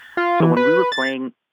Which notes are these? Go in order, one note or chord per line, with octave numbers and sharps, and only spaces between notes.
F4
E3
B4
A6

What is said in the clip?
So when we were playing,